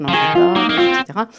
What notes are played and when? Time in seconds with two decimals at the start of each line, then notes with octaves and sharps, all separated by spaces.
0.08 F3
0.13 D#3 G#4
0.35 F4
0.56 A#3 D#4
0.69 A#3
0.77 C4 F4